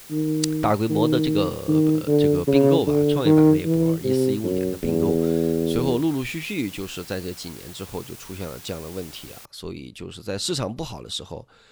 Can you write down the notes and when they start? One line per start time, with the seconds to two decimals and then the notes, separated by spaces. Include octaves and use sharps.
0.11 D#3
0.90 D#3
1.68 D#3
2.07 D3
2.47 C#3
2.87 D3
3.25 D#3
3.65 E3
4.04 C3
4.44 F#2
4.83 E2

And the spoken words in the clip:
大规模的这个呃这个并购吧，创业板那一波一四一五年的并购，随后陆陆续续就是在这几年之后就出现了这样的问题啊。所以就是在市场不好的时候